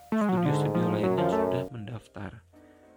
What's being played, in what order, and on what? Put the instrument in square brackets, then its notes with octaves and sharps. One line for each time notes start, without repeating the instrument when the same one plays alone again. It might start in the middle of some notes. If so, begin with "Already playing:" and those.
[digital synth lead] A3
G#3
F#3
F3
[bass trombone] G#2 [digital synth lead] D3
[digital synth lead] F3
[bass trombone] F#2 [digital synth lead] F#3
[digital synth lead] F3
A3